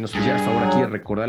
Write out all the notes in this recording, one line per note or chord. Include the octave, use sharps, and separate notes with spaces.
G2 G#4
F#3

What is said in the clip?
nos quisieras favor aquí recordar